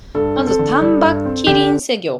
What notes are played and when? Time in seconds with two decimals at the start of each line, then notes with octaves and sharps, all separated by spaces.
0.15 G2 A4
0.36 C4
0.47 A4
0.59 D3
0.81 G3
1.03 G2
1.25 C4
1.47 D3 G4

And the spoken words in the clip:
まず、丹波キリン施業。